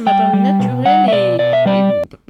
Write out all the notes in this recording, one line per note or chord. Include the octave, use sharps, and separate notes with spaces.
G3 G5
G3
B2
G3 F#5
E5
B2 D5
B2 D5
E5
G3 D5